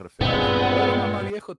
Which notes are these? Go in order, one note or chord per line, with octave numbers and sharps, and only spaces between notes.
G2 A#2 G#3 B3 C4